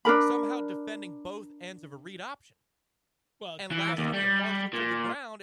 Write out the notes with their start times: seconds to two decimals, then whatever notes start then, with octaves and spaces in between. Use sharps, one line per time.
0.05 D4 D#4 A#4 B5
3.72 E3
3.98 D#2
4.13 G3
4.73 A#2